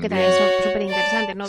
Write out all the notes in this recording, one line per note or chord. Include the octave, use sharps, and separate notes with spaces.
F#4 C#5
D5 A5